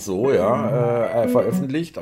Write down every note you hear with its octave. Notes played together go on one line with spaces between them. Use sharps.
G#4
G#3
A2
C#3
G5
E5
B3
G4
F#3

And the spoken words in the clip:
so, ja, äh, veröffentlicht,